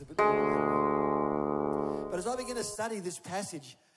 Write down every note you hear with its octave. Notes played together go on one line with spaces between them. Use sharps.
D2 G#3